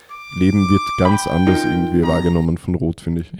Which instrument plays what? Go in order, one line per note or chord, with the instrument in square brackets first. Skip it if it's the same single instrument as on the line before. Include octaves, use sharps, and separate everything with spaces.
[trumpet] D6
[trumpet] G5 [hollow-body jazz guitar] B5
[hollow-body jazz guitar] D#4 F4 A#4
[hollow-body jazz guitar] F2 [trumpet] A#5